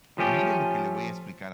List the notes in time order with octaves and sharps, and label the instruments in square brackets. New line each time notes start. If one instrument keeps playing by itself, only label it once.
[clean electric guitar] F3 A3 C#4 G4